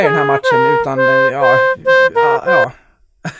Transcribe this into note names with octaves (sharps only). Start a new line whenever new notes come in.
A#4
G#4
C5
A#4
C5
C5
C5
A#4
C5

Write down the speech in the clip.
i den här matchen, utan eh, ja, ja, ja.